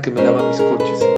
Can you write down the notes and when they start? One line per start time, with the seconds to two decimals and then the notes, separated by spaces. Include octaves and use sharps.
0.17 B2 G#3 C#4 A#4 C5
0.39 G#4 A#4
0.59 G#4 A#4
0.80 A4 B4
1.01 A#4 C5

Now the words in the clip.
que me lava mis coches,